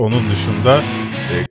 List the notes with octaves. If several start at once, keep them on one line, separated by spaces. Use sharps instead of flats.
G2 E3
A2 B3
C2 C#4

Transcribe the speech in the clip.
Onun dışında e,